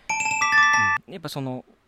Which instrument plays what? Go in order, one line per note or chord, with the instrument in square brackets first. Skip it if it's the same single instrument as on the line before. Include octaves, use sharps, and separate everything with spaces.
[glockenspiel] A5 D7
E7
A5
E7
D6 B6
A6
D6 B6
A5 B6